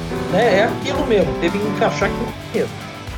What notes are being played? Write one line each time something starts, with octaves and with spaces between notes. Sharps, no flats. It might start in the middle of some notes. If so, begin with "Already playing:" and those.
Already playing: E2
C3 F#3 B3
D3
F#3 B3 E4 G4
B2
F#3 C4
C3
G3 C4
G2
D3 F#3
D3
F#3 A3